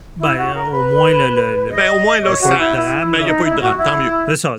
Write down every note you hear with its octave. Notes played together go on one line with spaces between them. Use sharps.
E4
F#4
A#4
B4
D#5
C#5
F#4
E4
E4
E4
D#4
E4
F#4
E4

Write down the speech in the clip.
ben, au moins, le, ben, au moins, là, ça. Ben, il n'y a pas eu de drame, tant mieux. C'est ça.